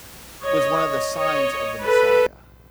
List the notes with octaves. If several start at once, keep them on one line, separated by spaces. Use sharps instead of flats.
C#5 D#5
C#5 D#5
A4 B4